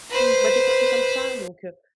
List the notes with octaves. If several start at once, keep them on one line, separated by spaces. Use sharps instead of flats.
B4 C5